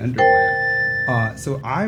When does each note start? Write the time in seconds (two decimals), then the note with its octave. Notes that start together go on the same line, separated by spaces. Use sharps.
0.18 A#4 C5 G5 A6